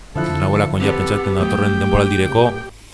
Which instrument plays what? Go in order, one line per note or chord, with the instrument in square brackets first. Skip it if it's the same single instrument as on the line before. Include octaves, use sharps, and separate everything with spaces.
[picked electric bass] D3 [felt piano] F3 E4 F#6 [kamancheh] A4
[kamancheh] B3 A4 [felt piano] C4 [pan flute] G4
[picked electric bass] F#3 A3 B3 [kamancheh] G5 [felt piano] D#6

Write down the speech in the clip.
Nauelako ja pentsaten datorren denboraldireko,